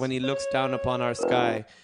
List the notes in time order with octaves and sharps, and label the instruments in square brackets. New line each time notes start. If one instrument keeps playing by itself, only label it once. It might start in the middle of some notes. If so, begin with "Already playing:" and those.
[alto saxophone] C#5
[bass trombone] F1 [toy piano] A#4 B4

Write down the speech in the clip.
when he looks down upon our sky